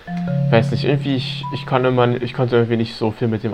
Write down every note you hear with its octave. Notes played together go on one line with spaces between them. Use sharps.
F3
C#3
B5